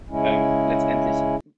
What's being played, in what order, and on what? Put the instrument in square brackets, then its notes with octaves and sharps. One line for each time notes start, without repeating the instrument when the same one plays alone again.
[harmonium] C#3 G#3 C#4 E4